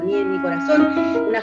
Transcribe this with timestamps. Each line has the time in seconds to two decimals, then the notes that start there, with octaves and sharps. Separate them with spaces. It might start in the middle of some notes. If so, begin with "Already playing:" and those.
Already playing: E4
0.11 C#4
0.80 D#4
0.97 E4
1.14 A#4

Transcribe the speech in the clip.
mí en mi corazón. Una